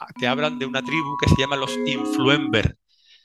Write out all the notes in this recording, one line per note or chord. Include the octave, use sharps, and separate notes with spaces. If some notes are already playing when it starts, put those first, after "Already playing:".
B3
B5 C#6
B3 G#4 C5
C#4 D#4 F#5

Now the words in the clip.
te hablan de una tribu que se llama los influencers